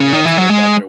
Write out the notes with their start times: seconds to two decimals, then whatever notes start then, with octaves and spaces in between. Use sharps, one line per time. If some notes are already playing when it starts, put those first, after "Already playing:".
0.00 C#3
0.13 D#3
0.25 E3
0.38 F#3
0.50 G#3